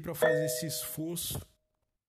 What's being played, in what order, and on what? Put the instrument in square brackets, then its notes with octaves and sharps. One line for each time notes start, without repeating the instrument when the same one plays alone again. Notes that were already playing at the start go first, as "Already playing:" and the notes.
[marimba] B4 [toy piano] D#5 E5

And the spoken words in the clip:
para fazer esse esforço